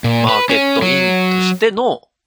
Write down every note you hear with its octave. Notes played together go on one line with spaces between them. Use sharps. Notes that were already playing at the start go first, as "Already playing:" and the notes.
A#2
B4
C#4
F#3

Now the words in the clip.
マーケットインとしての